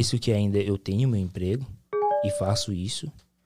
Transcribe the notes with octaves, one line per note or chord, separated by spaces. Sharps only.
G#4
G#5
D5